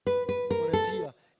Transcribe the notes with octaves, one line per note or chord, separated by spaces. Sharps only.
B4
B4
A#4
A4